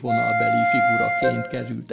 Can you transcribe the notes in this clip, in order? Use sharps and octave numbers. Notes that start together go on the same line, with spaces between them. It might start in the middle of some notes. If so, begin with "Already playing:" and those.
F5
C5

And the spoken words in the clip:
vonalbeli figuraként került